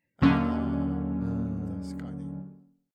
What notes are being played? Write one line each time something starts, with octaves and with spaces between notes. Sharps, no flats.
D#2 D3 F#3 A#3 C#4